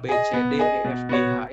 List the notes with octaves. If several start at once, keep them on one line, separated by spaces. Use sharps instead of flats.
G#4 D#5
B3
G#4 D#5
B2
B3 F#4 C#5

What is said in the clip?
B, C, D, E, F, G, H.